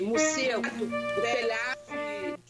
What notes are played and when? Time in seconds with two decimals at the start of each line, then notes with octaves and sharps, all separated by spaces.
0.14 D#4
0.45 A#3
0.91 D5
1.90 D4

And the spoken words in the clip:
morcego, o telhado de,